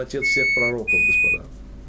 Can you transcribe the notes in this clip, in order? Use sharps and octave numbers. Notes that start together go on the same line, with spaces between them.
C#7
D#7